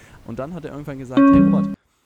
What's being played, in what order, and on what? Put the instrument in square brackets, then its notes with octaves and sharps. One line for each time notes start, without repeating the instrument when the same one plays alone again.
[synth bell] C#4
[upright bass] E3 G3